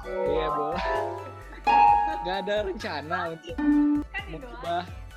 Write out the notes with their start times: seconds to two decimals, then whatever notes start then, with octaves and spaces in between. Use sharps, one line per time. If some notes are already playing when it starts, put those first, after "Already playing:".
0.03 G3 F#4 B4 C#5 D5
0.16 G#5 A#5
0.35 F#5 C6 D#6 E6
0.52 F5 G5
0.72 D5 E5 G#5 A#5 B5
0.85 F4 G4 G#4 C5 F5
1.67 G#5 A#5
3.58 D4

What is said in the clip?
Iya bo nggak ada rencana untuk kan mengubah